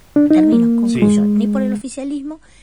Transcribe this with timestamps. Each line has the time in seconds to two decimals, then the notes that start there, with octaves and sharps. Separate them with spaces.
0.16 D4
0.31 D#4
0.53 A#3
1.02 G#3